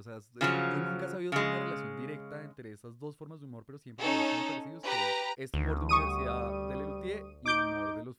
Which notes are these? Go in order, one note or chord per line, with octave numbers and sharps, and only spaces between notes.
C#3 F3 F#3
C#3 G#3
C#4 D#4 A4
G4 B4 A#5
D2
G3 C#6 D#6 D#7
D#4 D6 G6 D7